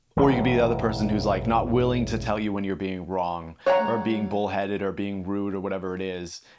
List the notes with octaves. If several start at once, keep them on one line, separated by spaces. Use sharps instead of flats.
E1 A1 F#2 A2
C#5 F#5 G5 A#5